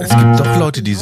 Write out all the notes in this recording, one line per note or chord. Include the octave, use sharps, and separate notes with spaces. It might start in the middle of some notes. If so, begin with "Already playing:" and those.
A#2
A#2